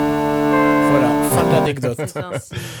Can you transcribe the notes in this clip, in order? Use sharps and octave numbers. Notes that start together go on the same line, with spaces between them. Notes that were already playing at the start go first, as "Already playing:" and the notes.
Already playing: D3 A3 D4
C5
C3 G3 A#3